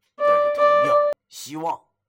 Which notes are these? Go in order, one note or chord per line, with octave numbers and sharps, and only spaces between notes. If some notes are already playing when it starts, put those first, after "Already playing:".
D5
D5